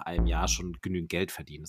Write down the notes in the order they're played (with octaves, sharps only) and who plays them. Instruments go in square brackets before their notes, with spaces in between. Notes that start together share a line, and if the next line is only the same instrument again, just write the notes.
[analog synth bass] A#1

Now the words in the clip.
einem Jahr schon genügend Geld verdiene.